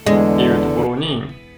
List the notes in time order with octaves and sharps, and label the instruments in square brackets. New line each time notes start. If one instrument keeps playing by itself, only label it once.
[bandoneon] E2 D3 [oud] G#3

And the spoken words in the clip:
っていうところに、